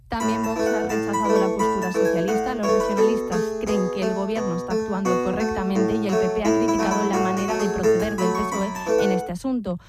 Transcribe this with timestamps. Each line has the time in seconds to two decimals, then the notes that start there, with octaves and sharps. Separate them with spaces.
0.20 A2 B5
0.44 A5
0.56 E3 A3
0.66 F#5
0.89 A2 A5
1.13 B5
1.25 E3 A3
1.36 C#6
1.59 A2 B5
1.82 A5
1.94 E3 A3
2.05 G#5
2.28 A2 F#5
2.63 E3 A3 C#5
2.80 B4
2.97 B2 A4
3.32 A3 G#4
3.67 B2 G#4
4.02 A3
4.36 B2
4.71 A3
5.05 B2 F#4
5.40 A3
5.76 A2
6.09 F#3 A3
6.45 A2 E4
6.68 E4
6.79 F#3 A3
6.91 E4
7.13 A2 F#4
7.37 F#4
7.48 F#3 A3
7.60 G#4
7.84 A2 A4
8.00 G#5
8.18 F#3 A3 B5
8.35 C#6
8.52 F#2 B5
8.75 A5
8.86 E3 A3
8.98 F#5